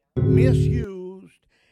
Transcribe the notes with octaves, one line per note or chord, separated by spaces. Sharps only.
D1 G1 C3 F#4 G#4